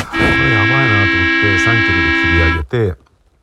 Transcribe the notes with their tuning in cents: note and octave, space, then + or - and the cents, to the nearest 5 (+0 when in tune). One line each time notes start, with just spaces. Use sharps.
C4 +40 E4 +0